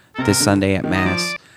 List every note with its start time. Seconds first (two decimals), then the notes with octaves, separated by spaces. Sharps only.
0.15 A4
0.18 C3 A#4
0.40 D3
0.84 D#3
0.95 D#5
1.05 F3 D5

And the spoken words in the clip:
this Sunday at Mass,